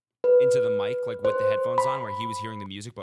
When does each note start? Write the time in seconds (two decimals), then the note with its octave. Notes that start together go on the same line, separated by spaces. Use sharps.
0.24 B4
1.25 C5
1.78 B5